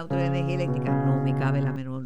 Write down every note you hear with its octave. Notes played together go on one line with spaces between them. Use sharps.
C#3
B2
C#3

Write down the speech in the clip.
Autoridad de Energía Eléctrica, no me cabe la menor